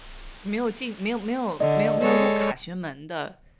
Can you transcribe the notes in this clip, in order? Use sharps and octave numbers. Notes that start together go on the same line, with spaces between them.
D3 D5 D#5
G#3 A4 C#5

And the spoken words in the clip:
没有进、没有、没有、没有、没有入卡学门的